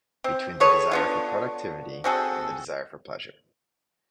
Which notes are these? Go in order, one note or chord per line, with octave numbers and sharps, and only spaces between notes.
C4
G#4 A4 B4 C#5
D3 B3 F4
C4 F#4 G#4 A4